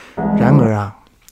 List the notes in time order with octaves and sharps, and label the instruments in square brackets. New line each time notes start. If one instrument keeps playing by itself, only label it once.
[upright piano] C2 [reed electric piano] E3 G#3
[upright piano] C2
[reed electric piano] D3 F3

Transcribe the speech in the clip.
然而啊，